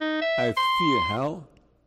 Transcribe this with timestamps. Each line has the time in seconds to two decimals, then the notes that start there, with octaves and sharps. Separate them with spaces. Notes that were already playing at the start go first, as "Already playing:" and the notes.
0.01 D#4
0.22 E5
0.57 C6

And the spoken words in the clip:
I fear hell?